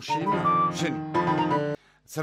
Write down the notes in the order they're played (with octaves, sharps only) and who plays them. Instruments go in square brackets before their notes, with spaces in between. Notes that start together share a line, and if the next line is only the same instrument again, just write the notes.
[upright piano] D3 [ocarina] A#5
[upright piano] D#3 [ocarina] B5
[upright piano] F2 F3
[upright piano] D#3 [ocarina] D6
[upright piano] D#3
[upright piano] F2 F3 [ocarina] B5
[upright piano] D#3 [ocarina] B5
[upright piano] D#3 [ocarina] A#5
[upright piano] D3 [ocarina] B5